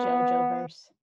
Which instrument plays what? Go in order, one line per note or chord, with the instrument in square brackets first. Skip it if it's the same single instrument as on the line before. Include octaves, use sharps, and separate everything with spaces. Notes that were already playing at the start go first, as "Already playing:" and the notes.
Already playing: [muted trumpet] B3